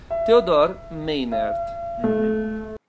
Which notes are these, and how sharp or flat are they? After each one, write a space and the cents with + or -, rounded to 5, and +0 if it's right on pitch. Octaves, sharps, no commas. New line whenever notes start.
E5 +20
F5 -45
A3 -25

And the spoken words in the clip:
Theodor Meinert. Uhum.